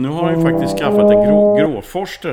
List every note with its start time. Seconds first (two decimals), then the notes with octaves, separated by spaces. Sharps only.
0.20 E3
0.51 G2
0.84 G#3
1.18 G#3